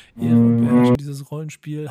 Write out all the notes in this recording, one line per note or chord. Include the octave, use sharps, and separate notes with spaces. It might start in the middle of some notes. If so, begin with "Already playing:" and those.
A#2
B2